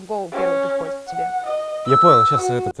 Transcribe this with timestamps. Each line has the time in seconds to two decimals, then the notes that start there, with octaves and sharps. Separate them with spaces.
0.32 C#4
1.07 F#5
1.46 D#5
1.84 E6
2.38 F#4